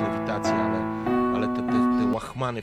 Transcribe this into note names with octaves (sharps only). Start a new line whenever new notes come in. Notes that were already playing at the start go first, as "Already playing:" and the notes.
Already playing: A2 E3 E4
A2 E3 E4
B2 F#4
B2 F#4